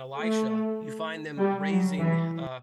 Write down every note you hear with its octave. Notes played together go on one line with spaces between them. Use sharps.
A3
G3
F#3
E3